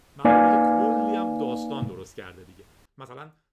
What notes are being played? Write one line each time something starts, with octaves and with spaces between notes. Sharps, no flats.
A#3 D#4 B4 D5 F5 G#5